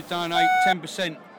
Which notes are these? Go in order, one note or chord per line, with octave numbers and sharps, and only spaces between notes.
F#5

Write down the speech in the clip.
to donate 10%